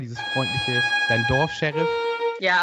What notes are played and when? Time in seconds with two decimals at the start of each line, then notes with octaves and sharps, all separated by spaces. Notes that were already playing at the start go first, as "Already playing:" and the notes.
0.20 G#5
1.74 A#4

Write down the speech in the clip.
dieses freundliche, dein Dorfsheriff. Ja,